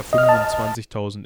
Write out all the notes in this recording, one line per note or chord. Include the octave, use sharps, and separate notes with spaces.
D#5
F6
D#5
A5